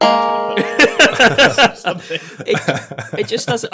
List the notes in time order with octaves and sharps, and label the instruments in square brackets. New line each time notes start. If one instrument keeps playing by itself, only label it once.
[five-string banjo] G#3 A#3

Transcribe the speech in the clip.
That's going to put me on something. it, it just doesn't.